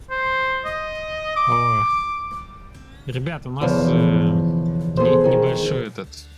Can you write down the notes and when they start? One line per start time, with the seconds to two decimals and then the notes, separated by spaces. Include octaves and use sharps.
0.11 C5
0.65 D#5
1.37 D6
3.61 B1 E2 C#3 E3 F3
4.97 B3 C4 G#4 A4 C5
5.24 D#3 F3 G#4